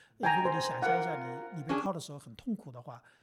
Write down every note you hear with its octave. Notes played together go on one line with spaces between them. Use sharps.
D#4 G5 G#5 A#5
C5
F4 A#4 F#5
C#4 D4 G#4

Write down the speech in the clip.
呃，如果你想象一下你你被套的时候很痛苦的话，